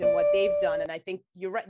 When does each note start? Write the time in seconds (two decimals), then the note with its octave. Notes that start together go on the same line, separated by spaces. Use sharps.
0.02 D5